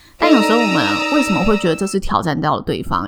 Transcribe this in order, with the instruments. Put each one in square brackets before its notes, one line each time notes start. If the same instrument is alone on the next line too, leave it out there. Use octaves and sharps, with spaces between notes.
[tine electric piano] D#4 [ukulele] A4 D#5 [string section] D5 A#5 D#6 [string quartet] E6